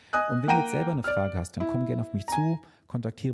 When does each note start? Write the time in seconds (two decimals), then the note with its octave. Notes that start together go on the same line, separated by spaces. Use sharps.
0.13 D#5 G#5 D#6 F#6
0.48 A#3 F#5 G5 A#5 D#7
1.04 D5 F6
1.60 E4
2.28 G#5 A#5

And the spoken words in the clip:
Und wenn du jetzt selber eine Frage hast, dann komm gerne auf mich zu, kontaktiere